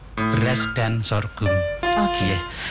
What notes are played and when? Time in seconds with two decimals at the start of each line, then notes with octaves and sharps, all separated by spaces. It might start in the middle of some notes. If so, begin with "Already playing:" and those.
0.17 A2
0.60 F6
1.46 D5
1.83 F4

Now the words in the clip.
beras dan sorghum. Oke. Iya.